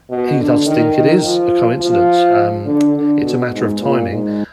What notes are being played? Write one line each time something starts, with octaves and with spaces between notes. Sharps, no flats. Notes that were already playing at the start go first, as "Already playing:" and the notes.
B2
D3
D#3
D#3
F3
F3
D3
D3
B2
G#2
A#2
G#2